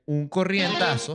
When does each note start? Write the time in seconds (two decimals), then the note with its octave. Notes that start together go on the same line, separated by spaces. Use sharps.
0.59 C#4
0.64 G4
0.69 G#3
0.74 F4
0.79 A#3